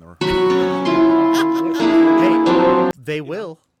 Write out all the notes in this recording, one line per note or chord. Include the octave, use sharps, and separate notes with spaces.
F#3 F#4 B5 C#6
C#4
E4 F4 C6
A#3 D4 E4 G#4
F3 F#3 C4 D4